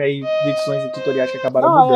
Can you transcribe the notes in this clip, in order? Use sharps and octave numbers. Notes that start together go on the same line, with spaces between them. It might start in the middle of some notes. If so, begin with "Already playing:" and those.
D#5
C5